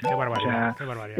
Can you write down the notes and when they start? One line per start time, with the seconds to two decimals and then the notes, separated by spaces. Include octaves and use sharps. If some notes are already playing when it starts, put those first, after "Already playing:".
0.04 B4 D5 G5 A5
0.36 B5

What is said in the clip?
¿eh? Qué barbaridad, O sea, qué barbaridad.